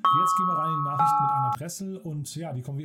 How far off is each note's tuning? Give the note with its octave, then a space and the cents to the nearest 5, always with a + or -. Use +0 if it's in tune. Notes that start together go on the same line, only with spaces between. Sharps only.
C#6 +0 E6 -45
G#5 +15 E6 +20